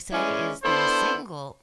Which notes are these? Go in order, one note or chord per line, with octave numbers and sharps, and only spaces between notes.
E3 G#3 C#4 E4 G#4 D5
B3 D4 E4 A4 C5